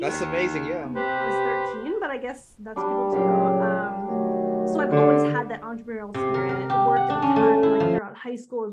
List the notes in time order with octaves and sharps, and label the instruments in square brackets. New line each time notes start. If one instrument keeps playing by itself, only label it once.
[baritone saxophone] D#2
[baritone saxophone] C3 [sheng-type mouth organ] G4 B4 C5
[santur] G3 D4
[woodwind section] A#2 C#3 F#3 [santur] G4 F5 G5
[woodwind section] D#3 F#3 A3
[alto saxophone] D3 [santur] C5
[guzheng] C3
A#4
A#4
G4
F#5
D4
C#4
A3
E4
F3